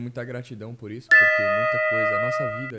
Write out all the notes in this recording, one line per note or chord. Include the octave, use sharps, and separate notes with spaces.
D#5 F6 A6 B6 E7